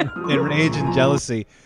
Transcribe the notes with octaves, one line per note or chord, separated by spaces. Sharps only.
F6
F3 D#6
C#6
F3
A#5
A#1 C#6
A#2
G#5
F3
A#5
A#2 C6